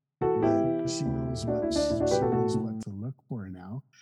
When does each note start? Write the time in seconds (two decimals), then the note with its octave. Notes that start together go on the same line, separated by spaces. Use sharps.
0.21 E3 F#4 A4
0.42 B3 E4 G4
0.64 E3
0.85 E3
1.06 D2
1.27 A3
1.47 A3 D4 F#4
1.62 E4
1.70 D2
1.76 D4
1.90 A2 E4
2.00 D4 F#4
2.11 E3 G4 B4
2.22 F#4 A4
2.32 A2 F#4 A4
2.54 A2